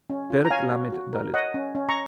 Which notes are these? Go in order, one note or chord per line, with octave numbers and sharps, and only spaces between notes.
C#4
F4
A#5
C#5 F5 G#5
F#4
F#4
A#4
C#5 D#5 F#5
C#4
C#4
A#5 C#6